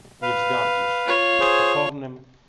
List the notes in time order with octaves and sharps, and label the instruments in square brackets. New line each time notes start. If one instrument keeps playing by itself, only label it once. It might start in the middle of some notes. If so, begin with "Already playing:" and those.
[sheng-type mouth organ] B4 F5
[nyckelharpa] F4 C#5
[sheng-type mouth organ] G#4 C5